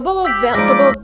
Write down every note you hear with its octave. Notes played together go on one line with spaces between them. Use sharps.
G4 E6 B6
F3 G3 G#3 D#4 D6 A#6 B6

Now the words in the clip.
bolo veľ, to bol